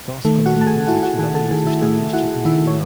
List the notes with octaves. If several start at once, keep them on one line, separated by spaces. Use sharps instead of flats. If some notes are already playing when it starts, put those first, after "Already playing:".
D#3 A3 A4
F#4 F#5
A3
A5
G#4 G#5
E4 F#4 F#5
F#4 F#5
D#3 G#4 G#5
A4 A5
D#3 G#4 G#5
E4 E5
A3 G#4 G#5
E4 F#4 F#5
D#3 E4 E5
C#5